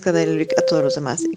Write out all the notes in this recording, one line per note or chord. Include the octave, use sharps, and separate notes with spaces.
G#4
C5
E4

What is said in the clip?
que darle like a todos los demás y